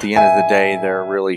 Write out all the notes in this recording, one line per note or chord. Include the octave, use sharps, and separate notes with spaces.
E5 G#5